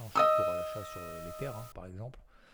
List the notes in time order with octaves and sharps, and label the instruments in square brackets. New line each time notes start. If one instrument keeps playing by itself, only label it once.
[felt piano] D#5 D#6 E6